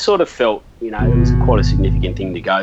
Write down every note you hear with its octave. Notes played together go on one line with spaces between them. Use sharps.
G#1 B2